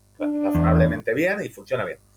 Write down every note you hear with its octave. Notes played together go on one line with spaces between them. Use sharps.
D4
E2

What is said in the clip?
ra- razonablemente bien y funciona bien.